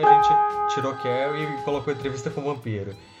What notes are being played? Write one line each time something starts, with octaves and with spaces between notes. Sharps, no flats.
G#4 G5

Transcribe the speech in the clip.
a gente tirou Carrie e colocou entrevista com o vampiro.